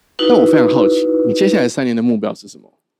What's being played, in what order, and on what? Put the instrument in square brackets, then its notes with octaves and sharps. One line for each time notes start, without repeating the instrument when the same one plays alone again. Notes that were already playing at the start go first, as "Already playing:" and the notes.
[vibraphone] D#4 E4 F#4 B4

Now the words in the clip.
但我非常好奇，你接下来三年的目标是什么？